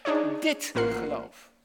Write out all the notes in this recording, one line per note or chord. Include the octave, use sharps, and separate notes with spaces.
D4 D#4 G#4 C#5
A1 A#3 F4 A#4 F#5 C7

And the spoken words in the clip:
dit geloof.